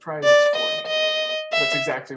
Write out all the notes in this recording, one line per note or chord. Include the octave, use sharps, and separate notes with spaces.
D5
D#5
D#5
E5